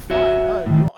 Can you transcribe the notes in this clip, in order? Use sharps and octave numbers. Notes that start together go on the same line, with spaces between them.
F#4 C#5 E5
A2 D#3